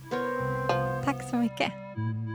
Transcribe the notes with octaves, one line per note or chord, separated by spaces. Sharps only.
B3 A#4 C5 C#5
F3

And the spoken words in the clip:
Tack så mycket.